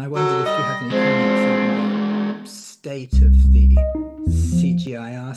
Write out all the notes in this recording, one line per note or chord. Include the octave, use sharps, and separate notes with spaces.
F#3 A4 A#4
G3 D#5
E2 F3 G#3 C4
C2
C2
D#5
D#4
E2
F3